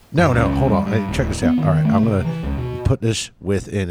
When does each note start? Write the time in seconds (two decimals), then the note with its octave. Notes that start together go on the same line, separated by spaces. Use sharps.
0.18 F#2
0.33 C#2
0.69 G3
0.85 G2
1.09 D1
1.42 B3
1.58 D#3
1.85 A3
2.03 C3
2.24 E3
2.43 C#2
2.57 B2